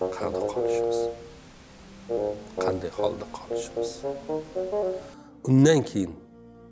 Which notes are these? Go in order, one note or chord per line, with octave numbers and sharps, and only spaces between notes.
F#2
G#2
F#2
G#2
B2
A#2
A#2
G#2
F#2
G#2
A#2
A#2
C#3
D#3
F#3
G#3
F#3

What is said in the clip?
Qayerda qolishimiz? Qanday holda qolishimiz? Undan keyin